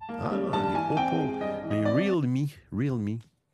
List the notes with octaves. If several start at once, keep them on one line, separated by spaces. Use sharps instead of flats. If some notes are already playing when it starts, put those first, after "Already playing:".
Already playing: A5
A#3
G3
G2 A5
E3 G#5
C4 G5
G#3
G2 D#5
E3
D#5
C4 D5